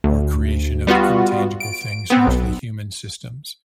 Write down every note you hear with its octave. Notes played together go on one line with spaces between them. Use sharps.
D2
G3 B3 F4 F#4
D7
B3 C4
B1